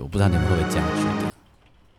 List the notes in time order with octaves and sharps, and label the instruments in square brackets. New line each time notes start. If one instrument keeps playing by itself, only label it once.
[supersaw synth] G#2 F#3 F#5
G#2 D#3 G#3 D#5
F#2 D#3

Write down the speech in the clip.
我不知道你们会不会这样觉得。